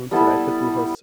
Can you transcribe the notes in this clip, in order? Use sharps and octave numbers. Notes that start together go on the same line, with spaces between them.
G3 B3 E4 A4